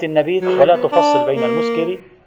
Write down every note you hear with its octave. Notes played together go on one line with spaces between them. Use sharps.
F#3
B3
D4
A#3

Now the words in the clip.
النبيذ ولا تفصل بين المسكر